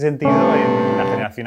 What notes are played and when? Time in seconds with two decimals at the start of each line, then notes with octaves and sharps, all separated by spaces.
0.25 G2 C3 A3 C#4